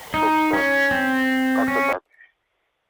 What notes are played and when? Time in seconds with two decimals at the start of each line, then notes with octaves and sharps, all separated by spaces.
0.14 D#4
0.53 C#4
0.91 C4
1.68 C#4